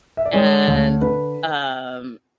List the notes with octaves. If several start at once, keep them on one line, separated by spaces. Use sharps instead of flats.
E5
D5
G#3 C#5
D2
D3 B4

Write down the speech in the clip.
And, um,